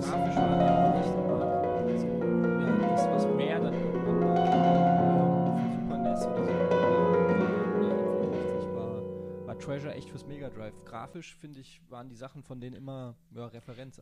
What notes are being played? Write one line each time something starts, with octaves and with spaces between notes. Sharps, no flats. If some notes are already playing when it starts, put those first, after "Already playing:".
Already playing: F#2 C#3 F3
F5
F5
F#2 C#3 F3 F#5
F5
D#5
F5
F#2 D#3 F#3 C#5
B4
C#5
C#5
F#2 D#3 F#3 D#5
F5
C#5
B4
A#2 F3 B4
A#2 F3 A#4
A#4
G#2 F3 B4
F5
C#5
G#2 F3 G#4
G#4
G#4
F2 F3 A#4
B4
A#4
F#4
F2 F3 G#4
F5
F#5
F#5
F2 C#3 F3 F5
F#5
F5
F#5
F2 C#3 F3
A#2 F#3
A#2 F#3 F5
D#5
B4
F#2 F3 A#4
B4
C#5
B4
F#2 F3 B4
G#4
A#4
G#2 F#3 A#4
F#4
G#4
G#4
G#2 F#3 B4
C#5
B4
F#2 D#3 F#3 A#4
B4